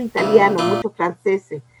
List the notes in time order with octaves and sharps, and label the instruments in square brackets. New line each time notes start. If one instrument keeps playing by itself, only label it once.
[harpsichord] D2 C#3 E3
A#2 A3 D4 F4